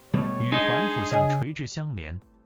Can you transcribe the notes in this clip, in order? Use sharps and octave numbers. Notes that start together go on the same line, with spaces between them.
B2 G3 A3 C#5
G#3 D4 D#4 G#4
C#3 D#5 G#5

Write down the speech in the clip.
与环辅巷垂直相连。